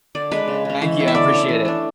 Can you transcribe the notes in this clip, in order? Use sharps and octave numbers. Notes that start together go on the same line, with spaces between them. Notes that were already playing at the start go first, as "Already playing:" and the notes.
D3 D5
G#3 D4 B4
C#3
G#3 C#4
E3
B3 E4
E5
D3 D5
A3 C#4
E3
A3 D4